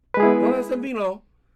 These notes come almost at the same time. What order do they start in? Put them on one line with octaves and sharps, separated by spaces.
B4 G#3 G#4 E4 B3